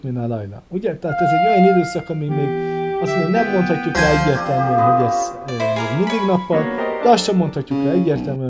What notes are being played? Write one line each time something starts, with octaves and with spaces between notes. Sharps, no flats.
F5
E3 B3 G4
D3 E5
A3 B3 F4 G5 B6
C#2 F3 C5 G#5 A5
C4 D4 F4 G4
D3 F3 G4
B3 F4 D#5 A5
C#4
D5
E4 C5
G#4 A#4 D6
C#5 B5
A#3 B3 D4 F#4 C#5
G4 A#4 C5 D5 D#5
D4 A4 A5
C#3
B1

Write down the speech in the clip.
minden lajla. Ugye? Tehát ez egy olyan időszak, ami még azt mondja, nem mondhatjuk rá egyértelműen, hogy ez még mindig nappal, de azt sem mondhatjuk rá egyértelműen,